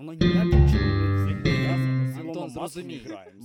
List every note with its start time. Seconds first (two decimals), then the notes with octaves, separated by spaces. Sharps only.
0.21 F3
0.52 C#2
0.72 G2
1.45 C3